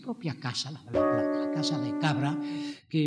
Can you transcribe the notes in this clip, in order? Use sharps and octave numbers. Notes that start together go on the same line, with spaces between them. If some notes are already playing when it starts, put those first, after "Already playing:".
D4 F#4 C#5 D#5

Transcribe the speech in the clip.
propia casa, la, casa de Cabra, que